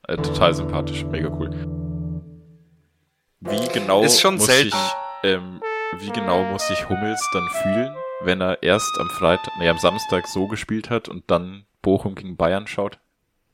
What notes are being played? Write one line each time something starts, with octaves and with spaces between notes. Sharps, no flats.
E2 D3 E3
E3 F3 G#3 F#4 C5 E5
C#5 G5 A5 A#5 E6 F#6
A4
A#3
D#5
F#5
D6
E5
C5
D#6
A5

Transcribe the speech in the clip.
Äh, total sympathisch, mega cool. Wie genau Ist schon muss selten. ich, ähm, wie genau muss sich Hummels dann fühlen, wenn er erst am Freitag, nee, am Samstag so gespielt hat und dann Bochum gegen Bayern schaut?